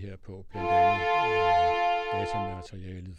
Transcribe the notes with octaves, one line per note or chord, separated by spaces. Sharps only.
F4 A4